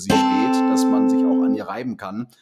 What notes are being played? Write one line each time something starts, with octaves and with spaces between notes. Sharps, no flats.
C4 A4 C5